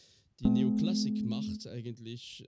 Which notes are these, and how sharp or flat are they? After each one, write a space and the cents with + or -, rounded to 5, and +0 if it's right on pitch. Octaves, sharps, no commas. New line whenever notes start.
G#3 +40 C4 -45